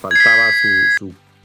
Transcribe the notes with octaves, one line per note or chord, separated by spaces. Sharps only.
G#6 B6 C7